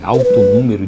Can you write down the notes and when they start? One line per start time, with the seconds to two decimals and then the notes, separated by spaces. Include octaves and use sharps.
0.14 A#4
0.19 C5
0.24 B4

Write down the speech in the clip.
alto número